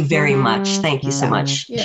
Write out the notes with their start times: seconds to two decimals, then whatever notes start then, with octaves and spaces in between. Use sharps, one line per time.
0.12 G3
0.30 G3
1.03 C#3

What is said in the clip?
you very much. Thank you so yeah. much, yeah.